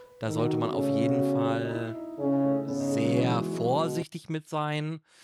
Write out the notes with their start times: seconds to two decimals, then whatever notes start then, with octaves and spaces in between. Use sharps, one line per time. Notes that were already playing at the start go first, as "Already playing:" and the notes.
Already playing: B4
0.25 D#3 A4
0.38 F#4
0.49 D#4
0.61 B3
0.73 C#3 A3
0.86 A3
0.98 B3
1.10 F#4
1.64 D#4
1.71 E4
1.95 D#4
2.19 C#3 C#4
2.44 A3
2.67 C#3 B3
2.80 D#4
2.92 G#3
3.05 F#3
3.17 E3
3.29 G#3
3.41 F#3
3.53 G#3
3.65 B2 G#3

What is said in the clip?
da sollte man auf jeden Fall sehr vorsichtig mit sein.